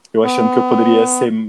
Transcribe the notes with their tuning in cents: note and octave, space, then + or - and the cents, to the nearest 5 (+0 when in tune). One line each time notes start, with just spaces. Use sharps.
B3 +30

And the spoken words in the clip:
Eu achando que eu poderia ser,